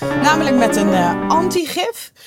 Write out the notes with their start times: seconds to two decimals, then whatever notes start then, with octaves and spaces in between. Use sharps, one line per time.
0.02 C#3 C#4
0.11 D4
0.16 C#3
0.21 C#4
0.31 G#3
0.46 G#3 C#4
0.58 F3 C#4
0.70 D4
0.77 G#3 D#4
0.87 C#4
0.92 B2 D4
1.07 G3
1.22 G3
1.36 B2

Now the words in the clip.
Namelijk met een uh, antigif.